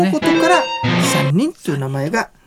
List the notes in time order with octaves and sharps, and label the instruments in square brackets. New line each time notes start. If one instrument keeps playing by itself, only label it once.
[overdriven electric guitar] E3 E4
C5
A#5
B2 F3
C#4 C5